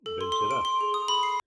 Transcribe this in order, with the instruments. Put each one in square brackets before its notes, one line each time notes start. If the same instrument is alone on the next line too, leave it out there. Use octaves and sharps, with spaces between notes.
[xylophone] A4
C6
C6
D7
C6
G#4
D#6
B5
C7